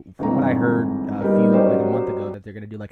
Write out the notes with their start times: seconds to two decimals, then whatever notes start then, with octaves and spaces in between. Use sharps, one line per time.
0.19 G1 G#2 D3 E3 C4 A#5
1.21 G3 B3 D#4 A#4
1.52 F#3 C#4 G4 C5 D5 D#5